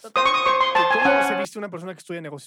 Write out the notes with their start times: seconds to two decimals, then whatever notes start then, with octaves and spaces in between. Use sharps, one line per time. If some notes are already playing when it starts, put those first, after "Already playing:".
0.16 C5 D#6
0.26 C#6
0.34 D#6
0.46 C5 C#6
0.61 C6
0.75 C5 A5
0.91 G#5
1.02 G#5
1.05 C#4 F#5